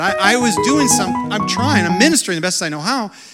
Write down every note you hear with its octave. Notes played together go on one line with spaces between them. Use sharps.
F#4 D#5
D#4 F#5
D#3 G#5
G#4 B5
C#6
D#3
B5
B3 G#5
F#5
B3 G#5
B5
D#3
F#3 C#6
G#2 B5
G#3 G#5
F#3 G#5